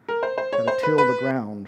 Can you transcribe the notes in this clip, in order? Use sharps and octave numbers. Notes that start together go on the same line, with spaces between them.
A#4
C5
C5
C#5
C5
B4
B4